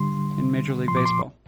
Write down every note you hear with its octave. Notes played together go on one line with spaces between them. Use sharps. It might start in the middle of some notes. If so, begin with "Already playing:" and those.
Already playing: D3 G3 C6
A#2 F3 C6
D6
C6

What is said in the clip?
in Major League Baseball.